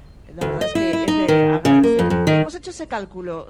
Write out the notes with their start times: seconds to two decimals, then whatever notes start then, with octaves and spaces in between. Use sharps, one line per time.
0.41 D2
0.61 D#5
0.75 E4
0.93 E4
1.08 D#4
1.28 D#3
1.65 C#3
1.83 A#3
1.99 F2
2.10 F2
2.27 D#3